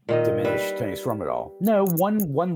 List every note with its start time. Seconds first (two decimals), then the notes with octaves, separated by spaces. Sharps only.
0.09 A#2 D#3 D#5
0.45 G3 B4 E5